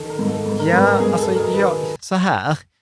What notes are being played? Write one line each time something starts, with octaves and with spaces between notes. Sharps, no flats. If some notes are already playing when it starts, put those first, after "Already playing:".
Already playing: D#3 A4
A#4
G#2
A4
G#2
A#4
G#2 B4
A#4
G#2 G#4
A4
F#3
A#4
D#3 B4